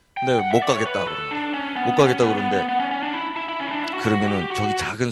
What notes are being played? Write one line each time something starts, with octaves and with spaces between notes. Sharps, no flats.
G5
F#5
E5
D5
C#5
B4
A4
D4
C#4
B3
C#4
B3
B3
B3
B3
C#4
C#4
D4
E4
E4
E4
C#4
E4
D4
E4
F#4
F#4
G4
F#4